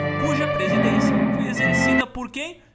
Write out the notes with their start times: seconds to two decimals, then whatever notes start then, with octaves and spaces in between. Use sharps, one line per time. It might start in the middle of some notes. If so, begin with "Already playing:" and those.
Already playing: G2 D3 F3 D5
0.65 D2 C3 F3 G#3 C#4
1.55 E2 C3 F3 A3 C4 E5